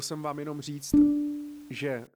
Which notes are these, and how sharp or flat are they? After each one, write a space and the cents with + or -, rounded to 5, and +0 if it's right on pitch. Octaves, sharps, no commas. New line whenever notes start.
D4 +0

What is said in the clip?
jsem vám jenom říct, že